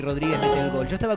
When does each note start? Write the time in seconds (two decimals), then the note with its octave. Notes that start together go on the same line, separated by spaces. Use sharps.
0.23 A4
0.33 G#3
0.42 G#4
0.52 F#3